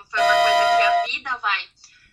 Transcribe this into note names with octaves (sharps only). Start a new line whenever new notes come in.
D#5 F5 B5